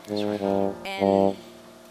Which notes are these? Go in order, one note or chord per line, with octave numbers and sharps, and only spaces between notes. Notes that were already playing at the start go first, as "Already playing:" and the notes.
G#2
G2
G2